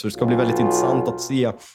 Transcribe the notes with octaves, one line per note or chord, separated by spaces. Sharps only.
B1 F4